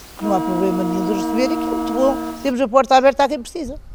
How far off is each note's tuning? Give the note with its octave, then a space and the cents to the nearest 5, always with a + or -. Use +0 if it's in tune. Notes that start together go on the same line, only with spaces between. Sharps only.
A#3 +0 E4 -45 F5 +45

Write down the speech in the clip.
que não há problema nenhum de receber e que é muito bom. Temos a porta aberta a quem precisa,